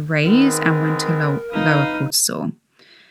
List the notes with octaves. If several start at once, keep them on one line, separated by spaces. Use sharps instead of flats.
D#3 G#3 B3 C4 A#4
F2 D#4 B4 F5 D#6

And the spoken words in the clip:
raise and when to low, lower cortisol.